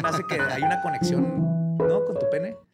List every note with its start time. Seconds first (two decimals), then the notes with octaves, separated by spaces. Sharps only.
0.04 D#6
0.39 F#6
0.62 G5
1.01 F3
1.18 C4
1.37 E3
1.80 B4
2.16 C#5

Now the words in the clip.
me hace que hay una conexión, ¿no? Con tu pene.